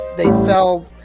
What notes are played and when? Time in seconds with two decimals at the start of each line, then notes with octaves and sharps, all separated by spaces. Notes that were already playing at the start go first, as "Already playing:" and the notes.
Already playing: C5 D#5
0.24 A1 A2 G3